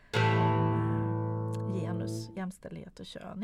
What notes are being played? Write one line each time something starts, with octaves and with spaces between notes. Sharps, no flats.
A2 E3 G3